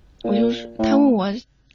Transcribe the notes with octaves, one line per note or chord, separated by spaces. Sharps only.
A#2
A2